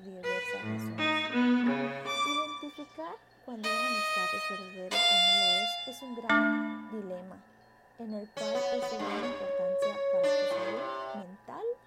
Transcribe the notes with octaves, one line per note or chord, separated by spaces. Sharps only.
B4
A2
D#4
B3
C#3
D6
D#5
F5
A3 D4 D6
C#4
B3
B3
G2
C#5
C#5
D4
A2
C3